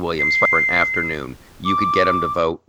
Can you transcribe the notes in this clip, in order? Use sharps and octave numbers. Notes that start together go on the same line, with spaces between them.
C7
D6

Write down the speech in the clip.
williams for an afternoon you could get him to vote